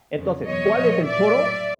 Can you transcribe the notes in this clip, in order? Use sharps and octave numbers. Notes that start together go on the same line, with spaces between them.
F2 C#3 F3
E2 B2 F#3 C#5 D#5
A#2 F3
A#2 F3 D5 E5
A2 F#3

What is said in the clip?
Entonces, ¿cuál es el choro?